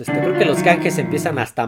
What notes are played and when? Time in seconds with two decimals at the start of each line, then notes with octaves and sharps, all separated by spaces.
0.08 C#2 D3 D4
0.23 C#2 F#4
0.35 F4
0.41 F#3 E4
0.56 F#2 D#3 D#4
0.73 F#2
0.90 F3
1.05 A2
1.22 A2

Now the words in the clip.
este, creo que los canjes empiezan hasta